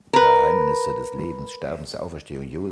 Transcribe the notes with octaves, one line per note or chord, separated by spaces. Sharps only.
A#4 B4